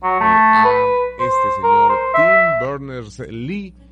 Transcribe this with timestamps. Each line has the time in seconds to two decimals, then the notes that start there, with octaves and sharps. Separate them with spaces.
0.03 F#3
0.20 A3
0.65 B4
1.20 C5
1.63 A#4
1.89 C5
2.14 E5